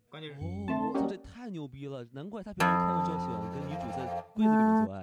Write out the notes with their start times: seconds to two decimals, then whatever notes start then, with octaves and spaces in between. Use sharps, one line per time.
0.41 F#2 C#7
0.68 A3 C4 A5 C6
0.94 A#3 C#4 G4 D5 D#5 F#5
2.60 F2
4.37 A3